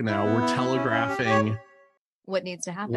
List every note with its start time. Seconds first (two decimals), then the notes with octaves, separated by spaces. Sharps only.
0.08 E4
0.25 B3
0.41 E4
0.58 E4
0.75 C#4
0.91 C#4
1.08 G4
1.25 G4 C#5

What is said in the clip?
now. We're telegraphing what needs to happen.